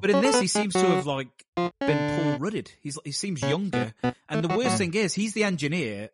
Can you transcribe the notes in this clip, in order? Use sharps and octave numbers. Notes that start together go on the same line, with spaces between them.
C#4 C#5
A4
B3 B4
G#3 G#4
F#3 F#4
F3 F4
C#4
D3 D4
C#3 C#4
B2 B3
B2 B3
A3
F#3 F#4
F#3 F#4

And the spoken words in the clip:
But in this, he seems to have like been Paul Rudded. He's he seems younger, and the worst thing is he's the engineer.